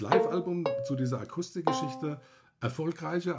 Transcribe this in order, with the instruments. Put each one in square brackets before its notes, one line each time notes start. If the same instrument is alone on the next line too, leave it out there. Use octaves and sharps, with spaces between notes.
[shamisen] A3 A#3
C#5
C4